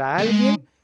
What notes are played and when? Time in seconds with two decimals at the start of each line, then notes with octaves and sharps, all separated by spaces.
0.18 A3
0.26 G#3